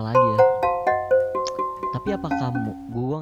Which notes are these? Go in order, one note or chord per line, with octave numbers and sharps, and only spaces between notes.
C5 A5 C6
C5 F#5 A#5
F#4 F5 A5
F#4 D#5 F#5
C5
F#4
F#4
F#4
C#4
C#4 F5 A5
C#4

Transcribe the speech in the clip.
lagi ya? Tapi apa kamu gue